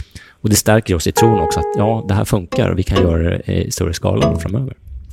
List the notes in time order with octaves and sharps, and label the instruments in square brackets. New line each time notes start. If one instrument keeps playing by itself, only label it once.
[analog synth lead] G#4 [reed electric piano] A#4 G#5
[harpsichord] C4
D2 D3 F3 F#3 B3
E2 A3 D5 B5 D#6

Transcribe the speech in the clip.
Och det stärker oss i tron också att ja, det här funkar och vi kan göra det i större skala framöver.